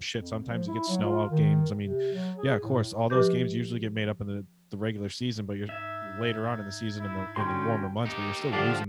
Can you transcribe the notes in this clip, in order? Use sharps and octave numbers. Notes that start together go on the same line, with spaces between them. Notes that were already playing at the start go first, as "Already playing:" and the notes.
F2
F3
E4
F#3
F4
D#3
C3
F#3
G#4
A2
F3 G4 B4 D6 G6
G#2 D#4 E5 G#6
E4
D3 C#4 E4 F#4 G5 C6
D#4 G4
D2 A2 F3 D4 G4 F5 A5